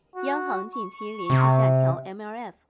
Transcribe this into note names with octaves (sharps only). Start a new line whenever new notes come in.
F#4
C#6
C3